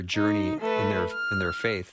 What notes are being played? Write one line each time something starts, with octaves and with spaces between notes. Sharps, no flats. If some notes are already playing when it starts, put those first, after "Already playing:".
D#4
A3 B4
F6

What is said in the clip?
journey in their in their faith